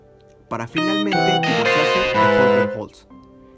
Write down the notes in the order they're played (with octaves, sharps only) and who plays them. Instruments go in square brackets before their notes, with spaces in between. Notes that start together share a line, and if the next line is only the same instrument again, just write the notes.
[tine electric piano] D#4 [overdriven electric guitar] D#5
[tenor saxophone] C3 [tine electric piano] E3 G5 [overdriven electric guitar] F#5
[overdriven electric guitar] A3 D#5 [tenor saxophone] A#3
[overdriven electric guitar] F#4 D#5 [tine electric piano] C5 A6 C7 [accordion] C6
[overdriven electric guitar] G#2 [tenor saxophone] E4 [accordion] B4